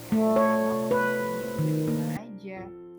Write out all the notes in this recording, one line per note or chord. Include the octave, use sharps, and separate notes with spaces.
A3
C#5
B4
D#3
A#3